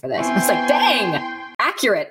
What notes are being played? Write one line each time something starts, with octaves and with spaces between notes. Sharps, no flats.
B3 C4 E4 G5 G#5 C6 C#6